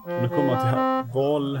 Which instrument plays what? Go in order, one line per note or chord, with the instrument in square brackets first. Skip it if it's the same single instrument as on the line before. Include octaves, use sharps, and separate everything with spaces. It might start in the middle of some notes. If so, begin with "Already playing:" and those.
[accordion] F3
F3
C4
C4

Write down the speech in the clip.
Och nu kommer man till här, val...